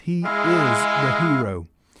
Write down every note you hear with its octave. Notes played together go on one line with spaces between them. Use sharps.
G#3 E4 F5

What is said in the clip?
He is the hero.